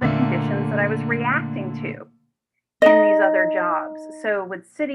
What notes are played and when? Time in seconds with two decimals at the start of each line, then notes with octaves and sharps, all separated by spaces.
0.01 A#2 D3 A3 A#3
2.82 D#4 D#5